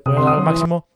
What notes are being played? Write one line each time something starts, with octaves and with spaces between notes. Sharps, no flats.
C3 D#6
C6
D#6
F#3
E3